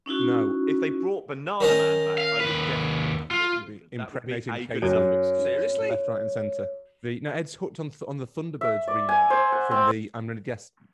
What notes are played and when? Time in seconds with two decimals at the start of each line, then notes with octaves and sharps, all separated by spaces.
0.06 C#4 D#4 E4 F#4
1.60 D#3 C#4 D#5
2.18 F5
2.40 D#2 B4
3.31 F4
4.82 F#2 C#5
8.61 E5
8.88 D5
9.09 G#5
9.30 C5
9.52 F#5
9.71 C4